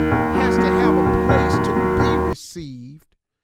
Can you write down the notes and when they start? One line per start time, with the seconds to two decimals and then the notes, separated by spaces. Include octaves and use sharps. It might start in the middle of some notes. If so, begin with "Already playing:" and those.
Already playing: D#2 D#3
0.11 D#2
0.35 F#3
0.58 F#3
0.82 D#3
1.06 D#2
1.29 D#2
1.53 D#2
1.76 F#3
1.99 D#2